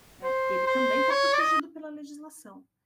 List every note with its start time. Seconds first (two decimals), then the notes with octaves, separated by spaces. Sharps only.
0.23 C5
0.66 C5
1.11 C#5
1.33 D5
1.39 D#5